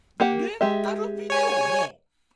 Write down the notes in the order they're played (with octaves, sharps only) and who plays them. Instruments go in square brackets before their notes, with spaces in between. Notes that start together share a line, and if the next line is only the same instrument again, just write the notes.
[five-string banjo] A#3 G4 F#5
G#3 G4 E5
[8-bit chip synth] C#5 G#5